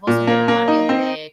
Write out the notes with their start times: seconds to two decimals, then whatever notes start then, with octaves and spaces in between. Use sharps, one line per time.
0.07 A#2
0.27 A#3
0.48 A#3
0.68 D#4
0.89 C4